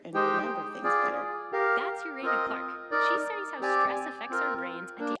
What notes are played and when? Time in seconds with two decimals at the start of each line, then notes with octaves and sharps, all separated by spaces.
0.14 G#3 D#4 G4 C5 G5
0.84 F4 G#4 D5
1.52 G4 A#4 F5
2.22 C4 F4 A#4 D#5
2.91 D#4 A#4 D5
3.61 C4 G4 D5 G#5
4.30 C4 F4 A#4
4.99 A#3 D4